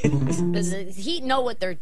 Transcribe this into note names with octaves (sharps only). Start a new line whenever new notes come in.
D3
C#3
C3
E3
F3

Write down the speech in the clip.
the, the Heat know what they're.